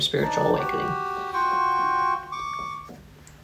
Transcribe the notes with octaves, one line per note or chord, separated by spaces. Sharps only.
D4 D#4 D5
F#4 G4
F4 F#4 G5 C#6
C#6 D6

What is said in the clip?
spiritual awakening.